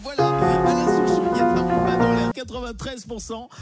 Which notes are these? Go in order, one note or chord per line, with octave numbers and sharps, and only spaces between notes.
C#3 F4 G#4
F3 F#4
B3 F4
G#3 F#4
F#3 F4
F4
B3
F4
F3 F#4
F4
A#1
F#4
A#2 F#4 A#4